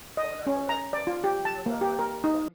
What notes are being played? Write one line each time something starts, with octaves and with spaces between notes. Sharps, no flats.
D#5
C#4
A#5
D5
F4
G4
A5
A#3
G4
A#4
D#4